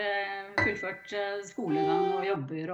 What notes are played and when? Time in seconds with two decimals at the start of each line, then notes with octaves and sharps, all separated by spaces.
0.58 B6
1.69 G4